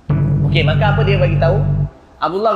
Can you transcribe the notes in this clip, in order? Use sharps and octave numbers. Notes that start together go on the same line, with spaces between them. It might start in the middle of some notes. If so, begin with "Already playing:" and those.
G1 C#3 E3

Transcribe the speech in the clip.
Okey, maka apa dia bagi tahu? Abdullah